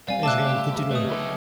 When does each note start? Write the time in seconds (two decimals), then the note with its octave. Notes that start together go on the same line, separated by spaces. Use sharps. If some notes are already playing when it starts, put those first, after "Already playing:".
0.08 G3 C4 D5 F5 G#5
0.23 C#3 A3 D5 E5 G5 A5 F#6
0.48 G4
0.76 D3 G#4 F5
0.91 A3 B4 C#5 D#5 D#6
1.09 B3 D#4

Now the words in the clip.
és grande, continua. boa.